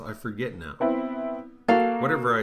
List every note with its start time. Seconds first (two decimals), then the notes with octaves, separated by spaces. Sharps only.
0.80 B3 C4 E4
1.68 A#3 F#4 A4 F5